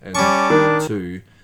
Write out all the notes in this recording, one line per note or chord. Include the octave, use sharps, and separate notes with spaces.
G3 C#4 A5 C#6 D6
D#3 D4